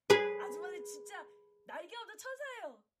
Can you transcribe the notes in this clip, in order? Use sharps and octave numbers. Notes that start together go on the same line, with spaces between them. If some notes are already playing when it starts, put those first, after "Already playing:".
G#4 B4